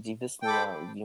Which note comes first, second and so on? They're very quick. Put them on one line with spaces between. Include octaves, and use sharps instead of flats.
G5 A4 D6 B5 C5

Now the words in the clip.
die wissen ja, wie